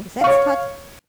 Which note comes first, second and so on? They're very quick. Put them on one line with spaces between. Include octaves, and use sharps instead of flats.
F5 C#6 C#5